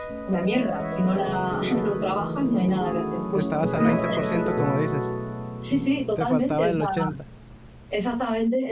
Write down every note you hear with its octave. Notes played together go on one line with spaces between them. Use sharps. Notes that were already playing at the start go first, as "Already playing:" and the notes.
Already playing: B4 D#5
A3 C#4
E3 B4 D#5
B4 D#5
G#3 C#4 E4 C#5 E5
D#5 F#5
E3 C#5 E5
B4 D#5
B3 E4 A4 C#5
G#4 B4
C#3 G#4
F#4
F#3 A3 D#4 G#4
F#4 A4
D#3 G#4 B4
A3 D#4
E3
A3 C#4 E4
D#3 F#4 A4
G#4
A3 E4 F#4
F#3
A3 C#4 E4
B2 G#4 B4
B4 D#5
A3 E4 C#5 E5
C#5 E5
F#3 B4 D#5
A4 C#5
A3 E4 G#4 B4
F#4 A4
B2 F#4 A4